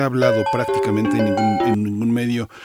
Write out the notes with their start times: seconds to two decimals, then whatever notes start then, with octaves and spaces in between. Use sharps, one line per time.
0.22 C#5
0.46 A5
0.69 G4
1.05 D4
1.19 C#5
1.37 G5
1.60 F4